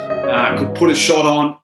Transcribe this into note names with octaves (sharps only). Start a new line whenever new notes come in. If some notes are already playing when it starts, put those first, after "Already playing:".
Already playing: C#3 D#5 E5
D#5
C#5
D#5
G#2 E3 B3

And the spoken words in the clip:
uh, could put a shot on.